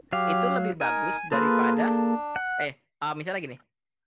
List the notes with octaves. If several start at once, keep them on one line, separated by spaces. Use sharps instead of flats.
F#3 G4 F5
D#4 A#4 G#5
A#3 F4 G#4 A4 B4
D4
F#5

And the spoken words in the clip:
itu lebih bagus daripada eh eh, misalnya gini,